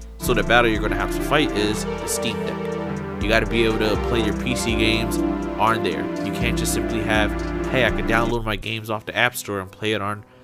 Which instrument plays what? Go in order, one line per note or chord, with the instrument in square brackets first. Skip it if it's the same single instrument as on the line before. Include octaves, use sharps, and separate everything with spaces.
[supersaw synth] F2 D3 F3 E4
D4 F4
E4 G4
E2 E3 G3 F4 A4
A#4 D5
E2 D3 G3
G4 A#4
F4 A4
F2 E3 G3 E4 G4
D4 F4
E4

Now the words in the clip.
So the battle you're going to have to fight is the Steam Deck. You got to be able to play your PC games on there. You can't just simply have, hey, I could download my games off the App Store and play it on